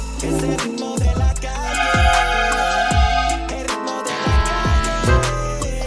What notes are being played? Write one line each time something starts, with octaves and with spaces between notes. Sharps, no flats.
D#3 C#4 E4 G4
A#3
E2 E5
F5 F#5 G#5 D#6 G6
G#3 A3
D2 E4
B2 G#4 C5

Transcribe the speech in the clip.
ese ritmo de la calle. El ritmo de la calle.